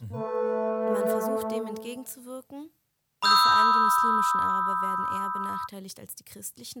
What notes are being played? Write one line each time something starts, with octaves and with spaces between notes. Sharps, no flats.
A3 B4
B5 D#6 E6 G6